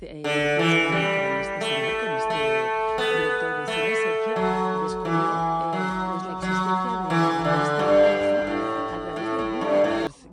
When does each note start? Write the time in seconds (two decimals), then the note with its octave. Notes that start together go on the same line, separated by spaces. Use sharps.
0.24 D3
0.59 E3
0.92 G3
1.61 A3
2.30 A3
2.98 B3
3.68 A3
4.36 F#3
5.05 E3
5.73 F#3
6.42 F#3
7.10 E3
7.45 D3
7.79 G2
8.47 A2
9.16 A2
9.38 A2
9.61 G2
9.84 A2